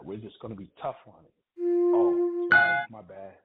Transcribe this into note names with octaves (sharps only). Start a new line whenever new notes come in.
F4
F5 G#5 F#6